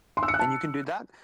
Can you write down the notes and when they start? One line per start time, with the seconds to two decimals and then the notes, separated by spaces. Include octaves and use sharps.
0.17 C6
0.23 E6
0.28 C#7
0.34 F#6
0.39 A5